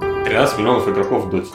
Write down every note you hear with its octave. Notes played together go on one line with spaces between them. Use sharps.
G4 D6